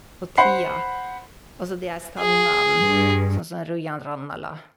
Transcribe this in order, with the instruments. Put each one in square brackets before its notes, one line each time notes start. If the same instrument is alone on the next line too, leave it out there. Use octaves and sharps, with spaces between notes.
[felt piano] C5 F#5 B5 C7
[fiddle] G#4
[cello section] G2